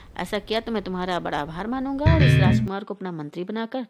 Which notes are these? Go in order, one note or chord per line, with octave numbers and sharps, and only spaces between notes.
D#2 G#2 D#3
F2 B2 D3
B1 G#3 A3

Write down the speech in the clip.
ऐसा किया तो मैं तुम्हारा बड़ा आभार मानूँगा और इस राजकुमार को अपना मंत्री बनाकर